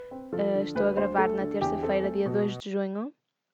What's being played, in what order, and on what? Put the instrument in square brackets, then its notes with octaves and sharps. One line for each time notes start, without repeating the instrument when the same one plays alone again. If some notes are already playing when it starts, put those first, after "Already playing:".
Already playing: [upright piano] B4
C4
F3 A4
D3
D2 B4
D2 C5
A3 A4
D3
E2 G4
C4 A4
A3
B2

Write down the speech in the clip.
Eh, estou a gravar na terça-feira, dia 2 de junho